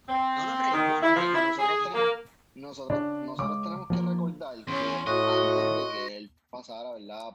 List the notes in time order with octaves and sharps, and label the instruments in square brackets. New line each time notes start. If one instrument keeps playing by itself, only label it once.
[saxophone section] C4
D#3
E4
F3
E4
G#4
A#3
[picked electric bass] C#3 [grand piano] D4
[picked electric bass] C#3 G#3 [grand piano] D6
[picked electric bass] F3 A#3
[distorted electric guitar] E2 [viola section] C#4 [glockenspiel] C6
[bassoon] A2 [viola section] F#4 [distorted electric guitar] D#5 [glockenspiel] C#6 F#6